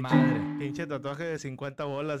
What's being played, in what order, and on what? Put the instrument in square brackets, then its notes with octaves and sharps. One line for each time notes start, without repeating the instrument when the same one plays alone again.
[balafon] D#3 B3 D4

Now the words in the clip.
Madre. Pinche tatuaje de 50 bolas.